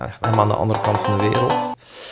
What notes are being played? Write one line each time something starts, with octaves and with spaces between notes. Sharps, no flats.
E3
F#3
G3
F#3
F#3
C4
C4
C4
B3 D4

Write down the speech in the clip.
helemaal aan de andere kant van de wereld.